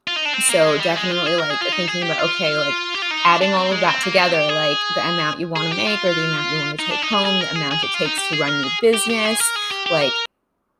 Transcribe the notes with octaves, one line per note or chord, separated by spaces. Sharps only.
F4
D#4
D4
C4
A#3
G#3
G3
G#3
F4
G#4
A#4
G#4
F4
D#4
G#4
G4
F4
G4
F4
D#4
D4
D4
C4
G#3
C4
A#3
C4
G4
G#4
G#4
G4
F4
D#4
D4
D#4
G#4
G#4
A#4
G#4
G#4
G4
F4
D#4
G4
G#4
A#4
G#4
G4
G4
G#4
A#4
G#4
G4
G4
A#4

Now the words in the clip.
So definitely like thinking about okay, like adding all of that together, like the amount you want to make or the amount you want to take home, the amount it takes to run your business, like